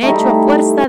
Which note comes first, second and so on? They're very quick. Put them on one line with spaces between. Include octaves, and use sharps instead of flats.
A3 D#4 G3 E4